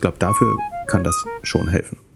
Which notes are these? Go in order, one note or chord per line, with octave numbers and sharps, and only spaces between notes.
C#6
G#5
F5
C#5
D#6
A#4
G6